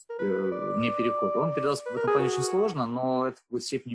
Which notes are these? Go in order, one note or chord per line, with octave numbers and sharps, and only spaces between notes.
A#4
B4
D5
B4
A#4
G#4
F#4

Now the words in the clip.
э, мне переход, он передался в этом плане очень сложно, но это в какой-то степени